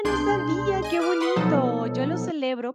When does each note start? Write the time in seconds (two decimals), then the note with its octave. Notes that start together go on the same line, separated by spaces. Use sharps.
0.04 C2 B2 D4 G#4 C6 G6
0.82 D#5 G#5 D#7
0.99 B4 D6 F6
1.20 B4 F#5 C6 D#6
1.36 B2 F3 F#3 B3 D#4 A4